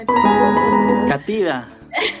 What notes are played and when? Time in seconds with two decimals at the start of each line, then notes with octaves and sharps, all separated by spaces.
0.08 B3 B5
0.16 A#5
0.24 G#3 G#5
0.34 A#5
0.40 B3
0.55 G#3 B5
0.72 B3 A#5
0.89 B3 A#5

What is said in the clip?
Entonces son cosas, ¿no? Catira.